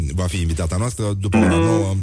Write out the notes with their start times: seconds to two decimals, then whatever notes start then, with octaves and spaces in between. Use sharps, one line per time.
1.34 A2
1.42 F#2
1.51 E3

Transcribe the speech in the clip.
va fi invitata noastră după ora 9.